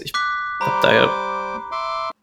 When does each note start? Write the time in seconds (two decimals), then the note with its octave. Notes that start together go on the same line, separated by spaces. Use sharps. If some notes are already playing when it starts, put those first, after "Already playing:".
0.14 D6 F#6 B6
0.61 G3 C5 A#5 B5 D6
1.72 E5 C6 D6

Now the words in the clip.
Ich habe da ja